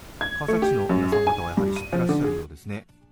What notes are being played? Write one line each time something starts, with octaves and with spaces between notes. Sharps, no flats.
G#6
A3
G4
F#2
G#4
G#5
G2
D#7
F3
D3
G#4